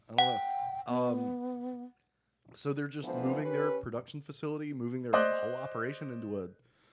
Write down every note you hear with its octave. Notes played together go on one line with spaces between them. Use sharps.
F#5 G5
B3
E3 F3 A3 B3 D4 C5
C#4 G4 A#4 B4
C5 D5 D#5 D6 F#6 G6